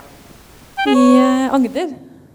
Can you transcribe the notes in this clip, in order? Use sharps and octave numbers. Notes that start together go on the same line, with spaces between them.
G5
G#4
C#5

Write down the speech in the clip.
da. I eh, Agder